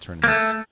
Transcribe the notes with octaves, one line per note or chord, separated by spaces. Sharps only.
A#3
A3